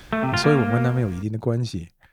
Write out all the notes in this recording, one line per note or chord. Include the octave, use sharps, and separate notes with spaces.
A3
C3
F4
A#3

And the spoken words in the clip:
所以我们跟他们有一定的关系。